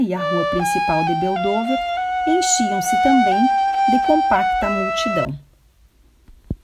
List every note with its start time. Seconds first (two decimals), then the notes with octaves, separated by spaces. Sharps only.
0.17 D5
0.62 G#5
1.07 G5
1.36 F5
1.67 F5
1.97 F#5
2.86 F#5
3.31 G5
3.76 G5
4.06 G5
4.35 F#5
4.65 E5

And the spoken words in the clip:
e a rua principal de Beldover enchiam-se também de compacta multidão.